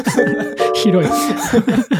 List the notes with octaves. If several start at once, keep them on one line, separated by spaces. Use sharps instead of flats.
D4 G#4 C#5 A6
F#4 A4 A#4 D5 F5 D6
D4 F5 D6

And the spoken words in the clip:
広い。